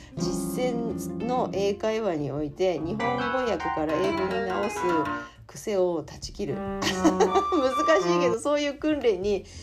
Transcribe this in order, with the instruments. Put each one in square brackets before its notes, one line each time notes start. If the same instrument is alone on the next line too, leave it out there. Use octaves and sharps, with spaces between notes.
[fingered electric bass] E3 F3 G3 C#4
[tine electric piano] C#3
C2 C4 C#4 B5 D6 B6
B4 G#5 C#6 E6 F#6 G6
F#5 G5 A#5 C6
[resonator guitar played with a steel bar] C3
E4
F2
A#3
A#2
G#4
B2
G2
A#2
[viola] G3
F#3
D6
D6
F3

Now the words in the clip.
実践の英会話において日本語訳から英文に直す癖を断ち切る。難しいけどそういう訓練に